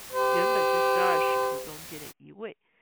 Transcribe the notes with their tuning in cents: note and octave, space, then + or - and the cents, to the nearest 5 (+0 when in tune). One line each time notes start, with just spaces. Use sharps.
G4 +0 C5 -40